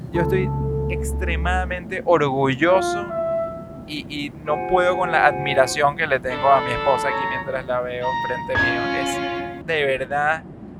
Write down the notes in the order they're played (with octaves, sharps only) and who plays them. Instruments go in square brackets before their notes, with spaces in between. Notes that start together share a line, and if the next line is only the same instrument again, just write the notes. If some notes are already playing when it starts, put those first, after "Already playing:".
[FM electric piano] C#2 A4
[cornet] F4
E5
[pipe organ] F4 G4 C5 F#5 G#5
[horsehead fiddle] D4 B5 [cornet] A4
[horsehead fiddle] C#5 A#5
[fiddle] A#5
[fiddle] C#4 F4 [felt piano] G#6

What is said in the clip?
Yo estoy extremadamente orgulloso y, no puedo con la admiración que le tengo a mi esposa aquí mientras la veo enfrente mío. Es de verdad